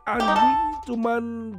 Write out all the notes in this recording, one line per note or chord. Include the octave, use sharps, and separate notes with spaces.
G4
D#4
A4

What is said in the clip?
anjing cuman